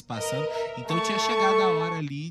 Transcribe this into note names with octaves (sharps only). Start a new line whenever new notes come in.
A#4 B4 D#5
A#4 E5
A3 A5 C#6
A4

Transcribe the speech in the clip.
passando. Então tinha chegado a hora ali